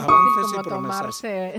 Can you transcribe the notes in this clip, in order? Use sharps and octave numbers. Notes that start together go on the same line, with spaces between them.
C#6 D#6